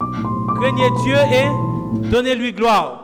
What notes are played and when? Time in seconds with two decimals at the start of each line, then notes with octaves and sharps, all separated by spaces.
0.01 B1 D6
0.17 A2
0.25 C6
0.33 B1
0.48 A3 D6
0.58 B5
0.64 B1 C6
0.80 B1 B5
0.96 A3 B5
1.12 A2
1.20 A5
1.28 A3
1.43 B1 C6
1.60 E3
1.75 B1
1.91 A2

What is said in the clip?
Craignez Dieu et donnez-lui gloire.